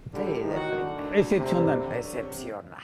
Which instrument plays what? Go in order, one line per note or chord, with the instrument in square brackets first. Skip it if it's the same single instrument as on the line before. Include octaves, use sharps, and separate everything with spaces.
[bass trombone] D3 [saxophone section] G3
[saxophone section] A2
[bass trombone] D#3
[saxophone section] F#4
D3
D2
D2
[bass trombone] C3 [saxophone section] G3
[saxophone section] D3
D3
F#3
C3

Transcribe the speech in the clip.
Sí, deprime. excepcional. Excepcional.